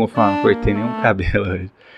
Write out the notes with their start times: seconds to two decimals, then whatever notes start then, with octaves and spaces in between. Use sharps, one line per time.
0.16 D4
0.46 A#3
0.75 A3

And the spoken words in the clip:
Eu falei: ah, Não cortei nenhum cabelo hoje.